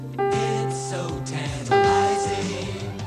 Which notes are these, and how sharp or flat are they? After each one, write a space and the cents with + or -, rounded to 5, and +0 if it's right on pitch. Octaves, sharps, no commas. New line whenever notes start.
G4 +20
G4 +20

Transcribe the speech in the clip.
It's so tantalizing.